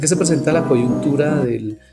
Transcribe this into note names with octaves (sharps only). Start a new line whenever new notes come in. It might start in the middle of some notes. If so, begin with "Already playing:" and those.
D3 F3 A#3 D#4
C3 D#3 G#3 B3
B2 G3 C4 D#4
C#3 F#3 B3 D4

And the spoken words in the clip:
que se presenta la coyuntura del,